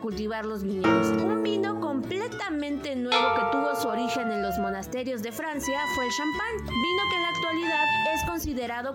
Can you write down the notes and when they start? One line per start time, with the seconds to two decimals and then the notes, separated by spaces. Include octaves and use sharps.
0.84 A2 A#4
3.12 A4 A#4 F5 D6
5.63 B5
6.71 C6
7.63 A5